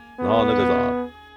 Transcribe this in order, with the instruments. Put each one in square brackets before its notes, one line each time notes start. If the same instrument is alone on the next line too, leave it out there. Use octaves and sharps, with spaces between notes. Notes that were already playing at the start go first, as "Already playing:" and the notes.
[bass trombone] B3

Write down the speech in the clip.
然后那个什么，